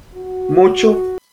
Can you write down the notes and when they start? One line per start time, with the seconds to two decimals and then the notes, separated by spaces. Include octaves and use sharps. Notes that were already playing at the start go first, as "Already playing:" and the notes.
0.15 F#4